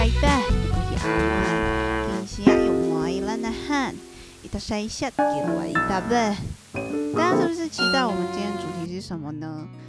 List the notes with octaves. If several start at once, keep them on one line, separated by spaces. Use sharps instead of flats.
A2
C4 F4 G4 A4 D#5
D4 G#5
F3 E4
B1 E6 A6
A1 C#5 D#7
D4 A4
A#2 A#3 G#4 D#6 E6
D3 F3 A#3 C4 E4 A4
F#3 F6
F4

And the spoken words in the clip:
拜拜，我是阿歪，今天又买了那汉，一大晒下给了一大杯。大家是不是期待我们今天主题是什么呢？